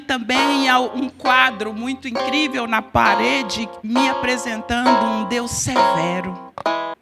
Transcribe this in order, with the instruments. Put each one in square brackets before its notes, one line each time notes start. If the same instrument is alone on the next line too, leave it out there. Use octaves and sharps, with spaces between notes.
[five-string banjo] F3 G#3 C#4 G4 A#4
C4 G4 C#5
C4 G4 C#5
F3 A#3 C#4
F3 A#3 C#4
C4 E4 A#4 C#5
C4 E4 A#4 C#5
E3 G#3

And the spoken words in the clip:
também um quadro muito incrível na parede, me apresentando um Deus severo,